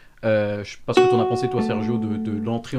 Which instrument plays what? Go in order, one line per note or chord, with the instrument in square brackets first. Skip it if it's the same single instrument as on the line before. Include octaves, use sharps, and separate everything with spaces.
[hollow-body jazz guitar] F#4
[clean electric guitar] A3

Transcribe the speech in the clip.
Euh, je sais pas ce que tu en as pensé toi Sergio de, de l'entrée